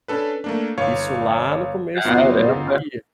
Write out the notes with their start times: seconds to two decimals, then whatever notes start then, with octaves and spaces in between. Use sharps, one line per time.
0.08 C#4 D4 A4 B4
0.44 A3 A#3 D4
0.78 G1 E3 C#5 F5 C#6
2.05 G1 B3 D#4 F4 F#4 C7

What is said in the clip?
Isso lá no começo Caramba. da pandemia.